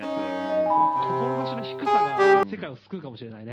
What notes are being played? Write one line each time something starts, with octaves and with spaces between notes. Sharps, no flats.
C#4 D#4
D#5
G#5 B5
C3
G#4 G#5
C#3 G3 G4